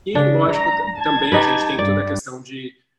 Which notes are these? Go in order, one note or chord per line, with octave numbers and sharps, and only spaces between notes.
C#3 D4
A#5
A5 G#6
D#4 G4 B4
G2 D5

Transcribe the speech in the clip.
E, lógico, também a gente tem toda a questão de